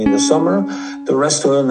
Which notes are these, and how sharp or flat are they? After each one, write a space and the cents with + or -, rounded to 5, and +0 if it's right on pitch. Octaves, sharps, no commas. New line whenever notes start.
C#4 +25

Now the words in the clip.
in the summer, the restaurant,